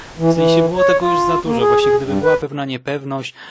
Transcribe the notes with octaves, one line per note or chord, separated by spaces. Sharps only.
E3
E3
C#5
F4
A#3
G#4
G#4
G2
B4